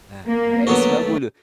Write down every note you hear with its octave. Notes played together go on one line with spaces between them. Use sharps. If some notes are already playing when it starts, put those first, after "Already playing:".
A#3
D3 F#3 A3 B3 D4 F#4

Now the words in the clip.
É, é. É esse bagulho.